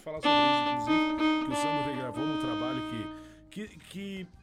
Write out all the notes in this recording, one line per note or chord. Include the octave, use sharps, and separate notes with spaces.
D4
D#4
D#4
D4
D#4